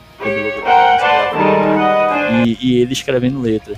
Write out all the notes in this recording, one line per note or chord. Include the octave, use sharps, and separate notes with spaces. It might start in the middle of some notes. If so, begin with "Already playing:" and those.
G4 C#5
A#4 C5 F#5 G5
B4 C5 D5 F#5 A5 C6
D#3 G3 G#3 A4 A#4 A5
B4 D#5 F#5
D4 C5 G#5